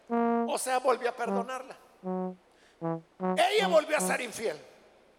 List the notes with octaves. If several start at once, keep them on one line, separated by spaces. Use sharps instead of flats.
A#3
G3
F#3
E3
F#3
F#3
F#3